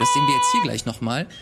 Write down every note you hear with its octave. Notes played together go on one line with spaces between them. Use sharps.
B4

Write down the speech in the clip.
Das sehen wir jetzt hier gleich nochmal.